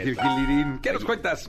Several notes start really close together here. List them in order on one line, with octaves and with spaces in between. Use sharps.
F#5 F6 A#5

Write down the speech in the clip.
Gilgilirín. ¿Qué nos cuentas?